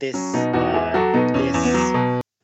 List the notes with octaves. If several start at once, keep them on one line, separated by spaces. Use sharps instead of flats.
F#3 C#4
B2 B3 D#4
E2 D#4 F#4
E2 E4 G#4
F#3 F#4 A4
B2 B3 D#4
E2 C#4
E2
B3
F#3
B2